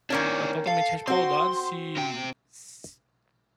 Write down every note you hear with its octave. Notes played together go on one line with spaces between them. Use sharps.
D#3 A#3 C#4 D4 C#5
A4 F5
C4 F#4 C6
C3 G5